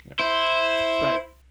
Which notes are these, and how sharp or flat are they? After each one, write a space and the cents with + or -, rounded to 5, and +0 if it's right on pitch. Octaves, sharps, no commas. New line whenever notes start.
E4 -5 C5 +0